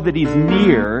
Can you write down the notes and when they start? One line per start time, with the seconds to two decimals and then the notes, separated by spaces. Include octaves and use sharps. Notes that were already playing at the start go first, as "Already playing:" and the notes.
0.24 D3
0.48 F#3 A#3